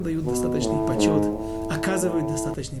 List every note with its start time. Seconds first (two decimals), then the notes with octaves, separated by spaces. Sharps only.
0.25 B2
0.61 A2
0.96 G#2
1.32 A2
2.03 A2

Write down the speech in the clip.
дают достаточный почет, оказывают достаточный